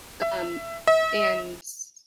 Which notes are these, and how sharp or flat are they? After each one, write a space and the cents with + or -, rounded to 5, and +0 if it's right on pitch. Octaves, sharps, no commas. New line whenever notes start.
E5 +20
E5 -45